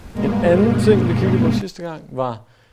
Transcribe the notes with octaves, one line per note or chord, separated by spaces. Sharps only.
G2 B2 G#3 A#3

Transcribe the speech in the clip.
en anden ting, vi kiggede på sidste gang, var